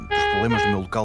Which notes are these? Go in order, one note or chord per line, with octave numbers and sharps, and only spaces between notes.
G#4
A#4
G#4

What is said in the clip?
dos problemas do meu local